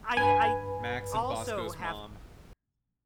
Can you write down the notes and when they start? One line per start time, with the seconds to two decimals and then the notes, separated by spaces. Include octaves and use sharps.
0.17 G2 B4 G#5